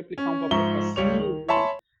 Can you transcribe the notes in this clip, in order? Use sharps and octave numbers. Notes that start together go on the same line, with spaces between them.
C#4
G#2 F3 E5 A#5 C#6 G7
C#2 G3 C#5 F7
D#3
C#5 E5 G#5 A5 B5 C6